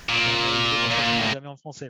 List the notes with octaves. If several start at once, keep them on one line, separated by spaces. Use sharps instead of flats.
A#2
A#2
A2